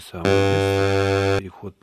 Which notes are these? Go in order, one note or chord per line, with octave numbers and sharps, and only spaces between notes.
G2